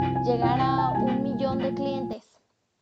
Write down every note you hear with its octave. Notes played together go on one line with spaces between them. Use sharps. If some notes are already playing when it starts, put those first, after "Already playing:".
Already playing: C2 C3 F3 G#5
G#5
C2 C3 E3 G5
G5
A5
A#2 G3 A#3 G#5
A#2 F3 A3